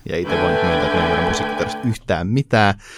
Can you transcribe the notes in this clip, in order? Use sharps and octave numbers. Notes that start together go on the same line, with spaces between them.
D3 A3 B4 G5 G#5